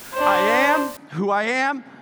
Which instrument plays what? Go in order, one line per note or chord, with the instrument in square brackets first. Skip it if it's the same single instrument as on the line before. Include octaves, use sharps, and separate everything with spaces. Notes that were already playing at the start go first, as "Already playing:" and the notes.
[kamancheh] D4 C5